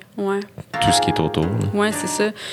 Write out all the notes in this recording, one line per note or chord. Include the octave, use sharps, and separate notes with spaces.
A#3 F4 F#4 A4
G#2 G#4 G5 G#5
G2
F#3 D4 D#4 D5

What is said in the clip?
Ouais. tout ce qui est autour. là. Ouais, c'est ça.